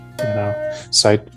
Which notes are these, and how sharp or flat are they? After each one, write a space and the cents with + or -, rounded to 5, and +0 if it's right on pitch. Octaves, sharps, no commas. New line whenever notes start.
D#4 -35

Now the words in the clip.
You know, so I